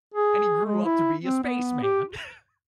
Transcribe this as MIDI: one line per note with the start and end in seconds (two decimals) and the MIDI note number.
0.14 0.61 68
0.65 0.84 56
0.85 1.14 64
1.23 1.42 60
1.44 1.82 59
1.83 2.03 67